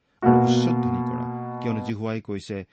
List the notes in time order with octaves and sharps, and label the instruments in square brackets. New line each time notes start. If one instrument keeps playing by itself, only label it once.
[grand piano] B2 A#3 F#4